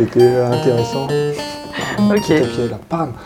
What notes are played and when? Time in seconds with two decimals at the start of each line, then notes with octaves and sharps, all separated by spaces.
0.20 G5
0.52 D#3
0.78 A#3
0.92 A#3
1.09 D3
1.39 D4
1.81 D6
1.98 G#3
2.17 A#5
2.43 A#2